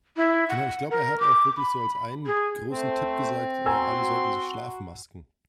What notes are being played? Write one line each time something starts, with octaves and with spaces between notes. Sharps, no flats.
E4
F#5
A#4
D6
B5
G#4
A3 C4 C5
F#4 G#5 A#5 C6 E6